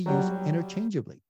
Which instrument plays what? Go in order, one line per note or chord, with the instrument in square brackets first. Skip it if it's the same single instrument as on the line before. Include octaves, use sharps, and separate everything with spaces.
[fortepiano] F#3 G3